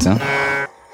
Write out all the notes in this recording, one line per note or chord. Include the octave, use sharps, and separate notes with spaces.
C#3